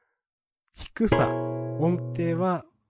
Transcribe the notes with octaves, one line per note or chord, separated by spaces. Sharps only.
B2 E4 G#4 A#4 C5 C#5